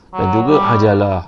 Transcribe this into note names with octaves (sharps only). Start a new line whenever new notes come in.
F#3
G3